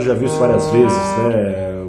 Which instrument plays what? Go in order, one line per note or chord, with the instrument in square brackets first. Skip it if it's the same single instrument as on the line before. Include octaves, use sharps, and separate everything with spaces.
[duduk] D#3
G3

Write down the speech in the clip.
já viu isso várias vezes, né?